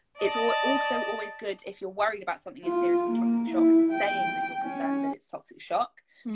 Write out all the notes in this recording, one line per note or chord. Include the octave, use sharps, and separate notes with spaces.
D5 D#5 A5
F4
A#3
E4
G5
C#4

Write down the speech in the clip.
it's also always good if you're worried about something as serious as toxic shock, saying that you're concerned that it's toxic shock, mm-hmm.